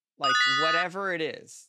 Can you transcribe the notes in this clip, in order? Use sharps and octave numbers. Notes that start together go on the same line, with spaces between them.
D#6
F#6
A6
B6